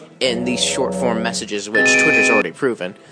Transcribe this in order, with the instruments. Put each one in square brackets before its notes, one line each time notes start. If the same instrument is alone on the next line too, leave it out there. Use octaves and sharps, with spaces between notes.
[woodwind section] E2 C#3 F#3
[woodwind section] B2 G#3 C4 [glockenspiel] A6
[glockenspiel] D#7
D7
D#7